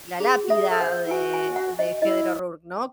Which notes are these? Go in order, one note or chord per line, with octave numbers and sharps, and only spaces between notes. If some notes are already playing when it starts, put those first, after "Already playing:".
G#4
F#4
G#4 E5
A4
C5 F#5
E4
F#4 G#5
G#5
F#5
D#5
E4 D#5